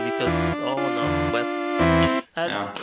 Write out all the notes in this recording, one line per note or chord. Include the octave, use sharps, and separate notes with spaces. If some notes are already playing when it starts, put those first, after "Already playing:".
Already playing: E4 G4
E2 E3 D4 F4
D4
D4 F4
E2 D3
E2 E3 C4 E4